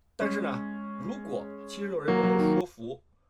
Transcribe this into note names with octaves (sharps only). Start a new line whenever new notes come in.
G#3 C#4
F#3 A#3
F#3
D#3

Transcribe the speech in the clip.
但是呢，如果七十六人能够说服